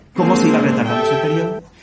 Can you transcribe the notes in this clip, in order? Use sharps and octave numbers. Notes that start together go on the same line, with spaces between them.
G#3 A#3 C4 D4
G4 A4 E5 G5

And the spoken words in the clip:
Cómo se iba retardando ese periodo